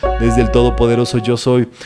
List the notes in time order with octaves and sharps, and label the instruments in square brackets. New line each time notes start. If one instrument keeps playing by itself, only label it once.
[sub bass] A1 [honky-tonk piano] F#4 C#5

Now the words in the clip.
desde el Todopoderoso Yo Soy,